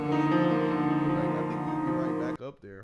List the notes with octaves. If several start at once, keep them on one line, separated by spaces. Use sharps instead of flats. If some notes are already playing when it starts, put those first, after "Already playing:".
Already playing: D3 F3 A#3 D#4
D#4
F3
A#3
D3
D#4
F3
A#3
D3
D#4
F3
A#3